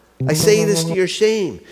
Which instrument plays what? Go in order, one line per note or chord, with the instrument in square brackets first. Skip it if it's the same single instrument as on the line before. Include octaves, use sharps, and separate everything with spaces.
[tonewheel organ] C3
D#3
E3
E3